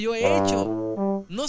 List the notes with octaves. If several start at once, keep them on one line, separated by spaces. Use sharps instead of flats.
G2
A2
G3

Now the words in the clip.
yo he hecho, no